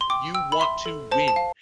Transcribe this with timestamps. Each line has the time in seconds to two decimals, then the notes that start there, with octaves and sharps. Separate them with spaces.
0.01 C6
0.10 G5 D6
0.34 G5 E6
0.52 B5
0.60 E5 C6
0.86 A4
1.11 C5 A5
1.28 A5
1.36 F5